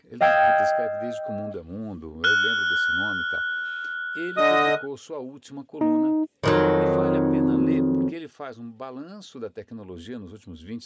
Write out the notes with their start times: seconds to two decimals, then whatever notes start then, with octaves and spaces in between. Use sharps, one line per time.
0.21 D#5 F5 G5 E6 G#6 A6
2.24 F6 F#6
4.37 D3 D#5 D#6
5.81 D#4
6.43 F2 D#3 F#3